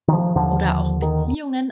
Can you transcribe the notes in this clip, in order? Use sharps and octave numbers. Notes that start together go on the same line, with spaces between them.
D#3
F3
D#2 D3 F3
D#3